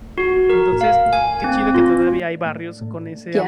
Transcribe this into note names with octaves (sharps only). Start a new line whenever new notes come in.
F#4
A#4
F5
G#5
C4
F4